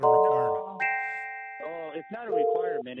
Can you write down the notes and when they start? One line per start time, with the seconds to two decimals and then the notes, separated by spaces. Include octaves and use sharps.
0.03 A4 D5 D#5 F#5 A#5 C6
0.79 G5 G6 A#6 C7 D7 E7
2.28 G4 A4 A#4 F5